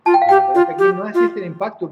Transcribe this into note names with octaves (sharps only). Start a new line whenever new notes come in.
F4 A5
G5
F5
G4 G5
F4
G4
F4